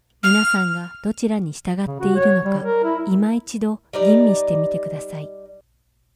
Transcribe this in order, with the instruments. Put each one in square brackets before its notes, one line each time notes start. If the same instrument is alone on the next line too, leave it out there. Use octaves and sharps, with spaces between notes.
[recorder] F6
[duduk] C#3
F#4
C#5
G3
A#4
E4
[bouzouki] G3 D#4 D5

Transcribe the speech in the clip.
皆さんがどちらに従っているのか、今一度吟味してみてください。